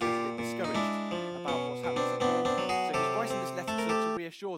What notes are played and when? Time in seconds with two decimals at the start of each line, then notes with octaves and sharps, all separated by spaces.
0.01 A#2 F4 G4
0.38 A#2
0.64 D#4
0.75 G#3 D4 E4
1.11 F3
1.48 B2 C#4
1.84 B2
1.96 C4 D4
2.20 B3 C4 D4
2.45 C4 D4
2.58 F#3
2.69 F#4 G#4
2.94 C3 G4 A4
3.30 C4
3.68 A3 A4
3.78 A#4
3.89 G4 A4